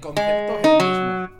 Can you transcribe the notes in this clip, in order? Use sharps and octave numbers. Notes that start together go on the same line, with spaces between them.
G#3
D#4
F#3